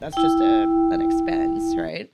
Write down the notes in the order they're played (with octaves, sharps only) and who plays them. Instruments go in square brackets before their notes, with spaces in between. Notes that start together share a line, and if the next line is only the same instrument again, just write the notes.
[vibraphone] E4 G5